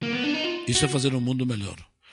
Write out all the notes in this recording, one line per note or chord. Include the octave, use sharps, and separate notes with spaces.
A#3
B3
D4
D#4
F4
F#4